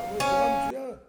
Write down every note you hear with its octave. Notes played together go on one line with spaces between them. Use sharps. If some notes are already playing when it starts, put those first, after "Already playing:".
Already playing: F5
C#4 C#5